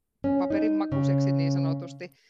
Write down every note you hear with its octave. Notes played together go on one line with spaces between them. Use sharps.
C#4
D#4
C#3